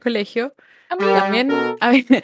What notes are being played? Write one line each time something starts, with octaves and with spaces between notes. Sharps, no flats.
G3
B2 A4 A#4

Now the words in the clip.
colegio, Amiga. también, a